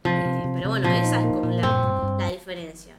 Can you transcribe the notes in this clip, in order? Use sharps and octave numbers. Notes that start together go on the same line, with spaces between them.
C3 F3
C3
C3
C3
A#2 F3
D#4
A#3
A#2
G2 C4
G2
G2